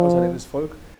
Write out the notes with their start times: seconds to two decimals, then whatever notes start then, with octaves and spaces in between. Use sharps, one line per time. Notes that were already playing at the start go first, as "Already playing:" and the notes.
Already playing: F3